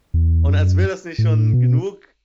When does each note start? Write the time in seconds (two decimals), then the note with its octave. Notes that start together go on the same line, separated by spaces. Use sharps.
0.14 E2
0.48 F#2
1.18 A2
1.54 B2